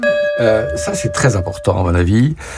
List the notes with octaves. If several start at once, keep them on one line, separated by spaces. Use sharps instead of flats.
D5 G#6